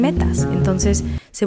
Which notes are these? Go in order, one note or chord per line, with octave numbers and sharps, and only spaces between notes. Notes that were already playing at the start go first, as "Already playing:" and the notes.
Already playing: F3
D#2
C#3
C#3
D#2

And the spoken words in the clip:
metas, entonces se